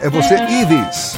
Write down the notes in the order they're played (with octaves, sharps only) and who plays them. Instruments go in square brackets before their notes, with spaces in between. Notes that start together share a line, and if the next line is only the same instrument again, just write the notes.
[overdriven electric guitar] C4
[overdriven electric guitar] C#4 [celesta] F5
[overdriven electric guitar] A#3
F4
F#4
A4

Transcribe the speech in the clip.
É você, Ives.